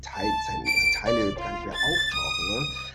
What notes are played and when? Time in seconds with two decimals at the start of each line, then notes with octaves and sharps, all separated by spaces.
0.16 A5
0.65 D7
1.07 D5
1.38 F4
1.73 A6
2.13 D#6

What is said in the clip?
Teil, sein, die Teile gar nicht mehr auftauchen. Ne?